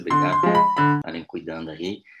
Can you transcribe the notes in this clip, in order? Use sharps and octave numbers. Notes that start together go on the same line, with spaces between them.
D3 C6
C6
F3 G#3
B5
D3 B5